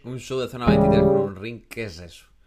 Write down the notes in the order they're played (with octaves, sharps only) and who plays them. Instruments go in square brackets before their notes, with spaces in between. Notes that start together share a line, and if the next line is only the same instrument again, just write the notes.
[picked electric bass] D1 E3 G#3 [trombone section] C#3 G3 G4